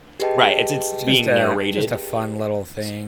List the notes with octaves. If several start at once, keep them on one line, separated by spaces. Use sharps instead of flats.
G4 G#4 B4 D#5 G5 A5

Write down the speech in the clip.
right. It's it's being a, narrated, Just a fun little thing.